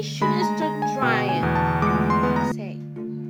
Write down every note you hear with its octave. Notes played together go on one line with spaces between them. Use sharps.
G#3 B5
A#5
G#3 A#5
G#5
B2 G5
G#5
E2
A5
G#3 D6
C6
B3
A#5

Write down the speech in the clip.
should stop trying, Huck said.